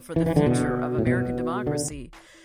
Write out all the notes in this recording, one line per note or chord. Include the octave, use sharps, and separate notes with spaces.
E3
E3
D3
B2
A2
B2
D3